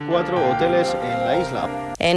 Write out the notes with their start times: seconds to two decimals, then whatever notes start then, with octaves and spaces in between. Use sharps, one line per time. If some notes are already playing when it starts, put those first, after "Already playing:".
Already playing: D3
0.11 F3 A#3 D4
0.36 A#2 G5
0.43 F5
0.51 G5
0.60 G3 C4
0.84 F3 F5
0.97 F5
1.09 C4 F5
1.21 G5
1.34 C3 A#4 A#5
1.58 A#3 D4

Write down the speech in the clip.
cuatro hoteles en la isla. En